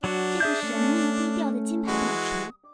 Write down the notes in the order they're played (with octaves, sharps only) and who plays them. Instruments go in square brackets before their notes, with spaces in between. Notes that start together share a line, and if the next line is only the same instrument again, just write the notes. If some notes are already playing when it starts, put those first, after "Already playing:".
[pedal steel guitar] F#3 F#4 [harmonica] D4
[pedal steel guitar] G#4 E5 G6
A3 C#4
[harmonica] E3 G#3 F#4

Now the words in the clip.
这个神秘低调的金牌大厨